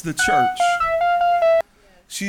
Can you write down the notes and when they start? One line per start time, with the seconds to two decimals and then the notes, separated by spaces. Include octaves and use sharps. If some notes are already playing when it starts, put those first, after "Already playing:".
0.19 F#5
0.60 F5
0.80 E5
1.01 F5
1.21 F5
1.42 E5